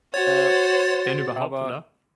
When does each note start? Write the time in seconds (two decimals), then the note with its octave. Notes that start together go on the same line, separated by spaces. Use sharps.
0.14 F#4 C5 C#5 A6